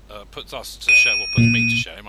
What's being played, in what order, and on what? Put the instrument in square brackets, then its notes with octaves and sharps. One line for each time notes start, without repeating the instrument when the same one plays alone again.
[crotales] D#7
[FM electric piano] A#2